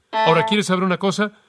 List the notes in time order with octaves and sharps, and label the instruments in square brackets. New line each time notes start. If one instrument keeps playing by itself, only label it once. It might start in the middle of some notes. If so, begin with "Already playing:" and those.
[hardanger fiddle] A3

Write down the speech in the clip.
Ahora, ¿quieres saber una cosa?